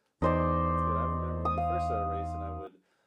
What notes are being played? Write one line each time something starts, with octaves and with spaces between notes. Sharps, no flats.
E2 D#4 C5 D5
D#6
F5